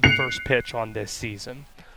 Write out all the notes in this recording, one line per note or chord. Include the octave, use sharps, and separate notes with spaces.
F#6 C7 C#7 F7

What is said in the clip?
the first pitch on this season.